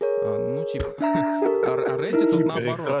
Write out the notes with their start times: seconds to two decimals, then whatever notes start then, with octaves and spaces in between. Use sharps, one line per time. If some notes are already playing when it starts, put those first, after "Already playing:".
0.01 G#4 A#4 C#5
1.01 D4 E5 A#5
1.45 G4 A4 A#4
2.13 D#4 E4 A#4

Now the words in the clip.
А, ну, типа. А, а Reddit вот Типа, наоборот.